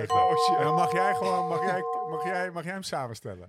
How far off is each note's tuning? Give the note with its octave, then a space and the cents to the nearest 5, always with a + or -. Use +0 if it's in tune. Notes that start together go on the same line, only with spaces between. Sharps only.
A#4 +0 F#5 +0 C6 +0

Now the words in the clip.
regelen. doosje. En dan mag jij gewoon, mag jij, mag jij, mag jij hem samenstellen.